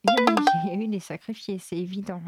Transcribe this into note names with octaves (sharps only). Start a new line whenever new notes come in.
F5
B4
E4
D4
G5